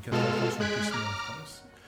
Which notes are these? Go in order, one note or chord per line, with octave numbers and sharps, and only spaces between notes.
B2 G#3 F4 A4 F6 E7
G#3 F#6 G#6 B6 D7
A#5 D6 F6